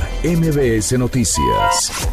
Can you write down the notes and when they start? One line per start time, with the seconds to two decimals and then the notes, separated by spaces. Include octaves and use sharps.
1.36 B5
1.59 C5 F5 A#5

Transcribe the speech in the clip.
MBS Noticias.